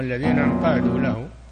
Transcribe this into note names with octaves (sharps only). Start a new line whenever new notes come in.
F#2 B2 D#3 F#3 B3
A#2
B2
A#2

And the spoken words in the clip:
الذين انقادوا له